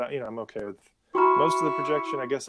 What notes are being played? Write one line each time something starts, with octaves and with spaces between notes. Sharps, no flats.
E4 F#4 G5 A#5 B5 C#6 F6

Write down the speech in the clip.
I, you know, I'm okay with most of the projection. I guess